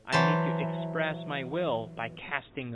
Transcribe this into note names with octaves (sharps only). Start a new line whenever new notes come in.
E3 F#3 C5 A5